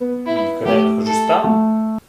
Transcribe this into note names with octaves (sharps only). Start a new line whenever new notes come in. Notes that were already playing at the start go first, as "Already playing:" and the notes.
Already playing: B3
E4
A3 G4
A4
A3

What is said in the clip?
И когда я нахожусь там,